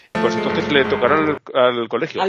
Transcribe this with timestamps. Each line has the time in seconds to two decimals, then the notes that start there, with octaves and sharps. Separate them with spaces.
0.15 F3 A3
0.38 G#3
0.49 F#1
0.61 A3
0.84 G1 G#3
1.07 G3
1.20 G3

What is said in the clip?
Pues entonces le tocará al, colegio.